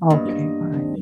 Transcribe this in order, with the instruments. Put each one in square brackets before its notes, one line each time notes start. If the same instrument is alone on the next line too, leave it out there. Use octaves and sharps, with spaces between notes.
[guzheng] G2 [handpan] A#3 B3 D#5
[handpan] D#3 C4 D4